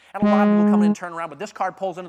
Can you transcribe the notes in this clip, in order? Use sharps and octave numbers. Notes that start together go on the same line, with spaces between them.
G#3